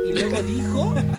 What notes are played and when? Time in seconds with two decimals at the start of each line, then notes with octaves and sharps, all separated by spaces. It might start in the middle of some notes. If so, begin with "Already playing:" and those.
Already playing: F#4 A#4
0.10 G#3
0.26 F#2
0.43 F#2
0.59 G#3
0.75 D#3
0.91 A#2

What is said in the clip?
Y luego dijo